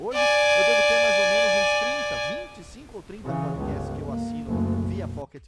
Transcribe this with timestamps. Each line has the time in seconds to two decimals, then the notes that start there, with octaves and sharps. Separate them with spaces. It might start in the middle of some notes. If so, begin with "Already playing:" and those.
0.13 D5 G#5
3.24 C#3 E3
3.56 G1 C#2
4.05 A#3
4.46 F#1 D2
4.80 B1